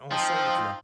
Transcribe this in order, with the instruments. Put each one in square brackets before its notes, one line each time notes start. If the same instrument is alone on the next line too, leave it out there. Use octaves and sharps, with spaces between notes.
[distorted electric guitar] F3 [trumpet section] C4 F4 [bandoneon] D#4 D#5 F5 [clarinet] G5